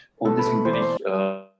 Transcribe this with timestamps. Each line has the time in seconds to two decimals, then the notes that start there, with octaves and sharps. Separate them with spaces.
0.25 B2 A4
0.39 B4
0.46 A3
0.65 E3 C5
0.73 D5
0.82 C5